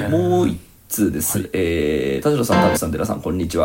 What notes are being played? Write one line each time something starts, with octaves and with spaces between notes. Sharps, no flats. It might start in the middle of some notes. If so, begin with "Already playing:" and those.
F#2 D#3 F#3 A#3 A4 C5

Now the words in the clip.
でもう一通です、えー田代さん田淵さん寺さんこんにちは。